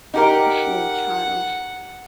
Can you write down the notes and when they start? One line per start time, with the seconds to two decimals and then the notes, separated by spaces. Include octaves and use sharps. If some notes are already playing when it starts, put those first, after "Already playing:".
0.14 D#4 G4 A#4 F#5